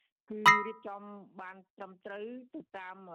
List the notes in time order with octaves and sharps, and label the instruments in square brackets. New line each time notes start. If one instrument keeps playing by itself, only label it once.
[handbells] B5 D#6 E6 A#6 C7